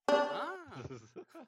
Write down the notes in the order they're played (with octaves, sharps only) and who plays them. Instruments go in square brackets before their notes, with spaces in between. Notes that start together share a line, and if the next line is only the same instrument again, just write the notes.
[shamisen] D4